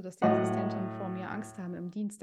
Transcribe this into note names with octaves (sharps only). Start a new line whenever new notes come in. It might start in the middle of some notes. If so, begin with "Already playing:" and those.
A2 F#3 D#5 F#5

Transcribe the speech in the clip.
dass die Assistentinnen vor mir Angst haben im Dienst,